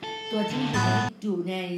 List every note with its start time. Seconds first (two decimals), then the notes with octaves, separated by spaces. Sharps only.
0.04 A4
0.50 C#2 D3
0.74 F#2 A2 B3 A5
0.86 F#2 B2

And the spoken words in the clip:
ตัวที่อยู่ในอยู่ใน